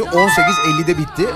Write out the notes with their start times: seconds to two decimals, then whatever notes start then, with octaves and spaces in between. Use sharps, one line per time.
0.17 B5
0.27 A5
0.37 F5
0.47 D#6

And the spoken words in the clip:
18.50'de bitti.